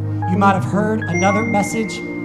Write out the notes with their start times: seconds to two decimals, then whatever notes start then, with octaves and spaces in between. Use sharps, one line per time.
0.22 G#5
0.36 G#3
0.56 B2
0.73 F3
0.88 A3
1.02 G#6
1.14 F4
1.30 C#6
1.42 A#3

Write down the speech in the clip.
You might have heard another message